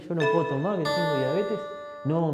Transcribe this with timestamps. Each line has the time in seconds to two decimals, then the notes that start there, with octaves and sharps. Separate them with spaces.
0.20 A4 E5 B5
0.85 D4